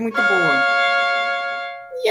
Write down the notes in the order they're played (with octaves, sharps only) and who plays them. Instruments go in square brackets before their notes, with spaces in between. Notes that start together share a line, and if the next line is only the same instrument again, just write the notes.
[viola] C#5 F5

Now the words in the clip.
muito boa. E